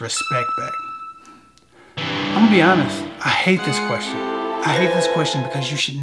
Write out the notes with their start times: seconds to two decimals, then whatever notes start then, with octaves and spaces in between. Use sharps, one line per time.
0.17 E6
1.98 G2 E3
3.56 G#3 F4 F#5 C7 C#7
4.03 C4 E4 F4 G4 A4
4.74 B4 C5 G#5 A#6
5.47 F4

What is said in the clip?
respect back? I'm gonna be honest. I hate this question. I hate this question because you should